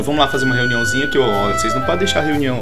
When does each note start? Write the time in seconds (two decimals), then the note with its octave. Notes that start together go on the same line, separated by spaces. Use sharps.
0.14 F#6
1.21 E5
1.81 G5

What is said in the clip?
Vamos lá fazer uma reuniãozinha que ó, vocês não podem deixar a reunião